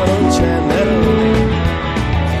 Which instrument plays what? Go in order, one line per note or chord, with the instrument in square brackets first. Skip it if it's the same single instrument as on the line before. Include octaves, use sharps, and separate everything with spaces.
[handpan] B3 D4 F#4
[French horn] A3